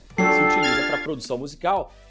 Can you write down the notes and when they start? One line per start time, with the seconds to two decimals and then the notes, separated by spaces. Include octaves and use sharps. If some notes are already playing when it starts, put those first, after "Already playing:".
0.18 F#3 D4 F4 G4 A4 C7
0.62 F6 G#6 A6